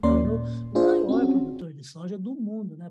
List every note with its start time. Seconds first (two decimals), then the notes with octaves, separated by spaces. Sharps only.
0.03 D#2 A#3 C#4 A#4 D5 C6
0.25 A#2
0.75 D4 F4 G#4 C5
1.09 C4 C#4 F#4